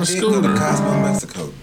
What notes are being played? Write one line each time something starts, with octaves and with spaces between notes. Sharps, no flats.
G6
G3
E2 D6 D#6 F#6
G2 D3 E3 G#3 C4
G3 D4 C5 C#5